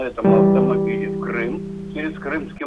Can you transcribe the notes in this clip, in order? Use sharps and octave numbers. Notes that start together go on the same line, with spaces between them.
E3 G3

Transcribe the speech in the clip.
этом автомобиле в Крым, через Крымский